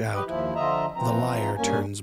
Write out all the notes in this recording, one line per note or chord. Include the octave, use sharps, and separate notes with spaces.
G4 B4 D#5
D#2 F3 E4
D3 F3 F4 D#5 E5 A#5
E3 F3 C4 A#5
G2 A#3 C#4 G#5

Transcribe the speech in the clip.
out, the lyre turns